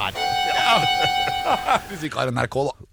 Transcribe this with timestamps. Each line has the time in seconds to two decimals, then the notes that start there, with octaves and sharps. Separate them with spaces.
0.16 F#5 G5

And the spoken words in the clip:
her. Ja. Hvis vi ikke har NRK, da.